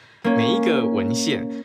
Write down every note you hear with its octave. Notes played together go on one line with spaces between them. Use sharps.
A#3 C#4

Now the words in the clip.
每一个文献，